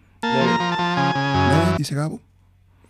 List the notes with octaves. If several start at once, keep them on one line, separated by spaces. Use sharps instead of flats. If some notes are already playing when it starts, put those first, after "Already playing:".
A#3 A5
F3
A#5
F3
A5
F3
C#3 G#5
C#3
F#2
E3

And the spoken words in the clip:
9. ¿9? Dice Gabo.